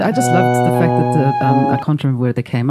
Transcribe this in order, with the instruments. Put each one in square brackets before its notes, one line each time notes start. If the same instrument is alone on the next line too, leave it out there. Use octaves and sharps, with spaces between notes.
[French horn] B2 [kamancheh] F#5
[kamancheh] G#5
[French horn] C#3